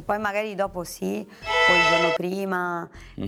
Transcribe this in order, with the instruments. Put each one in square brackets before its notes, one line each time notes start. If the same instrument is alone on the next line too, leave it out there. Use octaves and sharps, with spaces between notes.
[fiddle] A4 B4 [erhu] E5